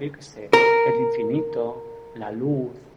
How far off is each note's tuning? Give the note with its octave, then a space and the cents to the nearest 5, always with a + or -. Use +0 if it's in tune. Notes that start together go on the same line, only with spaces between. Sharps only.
A#4 -10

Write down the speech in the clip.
yo que sé, el infinito, la luz,